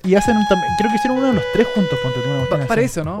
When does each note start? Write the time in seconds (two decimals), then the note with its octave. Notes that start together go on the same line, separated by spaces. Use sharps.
0.16 G#5
1.16 B4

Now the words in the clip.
y hacen un creo que hicieron uno de los tres juntos, ponte tú una Pa- así. para eso, ¿no?